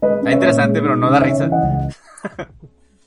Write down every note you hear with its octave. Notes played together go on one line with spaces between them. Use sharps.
G#3 B4 D#5
C#4
C#5 E5
A#2
G#3
D#4
C#3
C#3 C#5 E5
E3
D#5 F#5
C#2